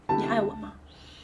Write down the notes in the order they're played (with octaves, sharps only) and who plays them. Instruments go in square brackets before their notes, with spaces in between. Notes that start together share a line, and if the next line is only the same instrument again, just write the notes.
[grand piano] D3 G3 B3 E4 G4 [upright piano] A5